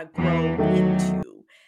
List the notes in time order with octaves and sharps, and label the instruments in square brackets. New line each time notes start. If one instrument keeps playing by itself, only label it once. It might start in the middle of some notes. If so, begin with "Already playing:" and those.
[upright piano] E2 [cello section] E3
[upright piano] D#3 A3 [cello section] F#3